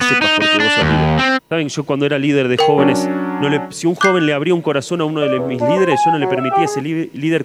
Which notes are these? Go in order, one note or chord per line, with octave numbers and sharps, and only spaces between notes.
B3
D#4
D#4
D4
D#2
C4
A#4 G5
F#3 C#4 D4
D6 F#6 G6 C7
D5
E2
D4
C5
G#5
F#3
E5
G4
G#4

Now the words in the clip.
sepas porque vos sos líder. Saben, yo cuando era líder de jóvenes, no le- si un joven le abría un corazón a uno de mis líderes, yo no le permitía a ese líder